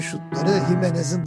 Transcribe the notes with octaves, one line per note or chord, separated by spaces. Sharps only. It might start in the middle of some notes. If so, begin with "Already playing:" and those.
Already playing: E3
E3
D3
C3
C3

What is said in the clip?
şutları, Jimenez'in